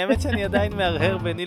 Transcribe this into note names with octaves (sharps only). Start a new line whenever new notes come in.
F2
F2
F2
G2
A2
A2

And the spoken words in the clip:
האמת שאני עדיין מהרהר ביני